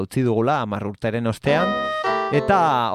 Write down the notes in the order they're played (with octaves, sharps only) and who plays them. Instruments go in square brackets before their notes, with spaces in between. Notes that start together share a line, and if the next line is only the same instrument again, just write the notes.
[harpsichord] C#2 B3
[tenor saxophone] D#5
[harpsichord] A3 E4 A#4 [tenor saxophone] G4
[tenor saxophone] C3 [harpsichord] A3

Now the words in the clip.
utzi dugula, amar urteren ostean. Eta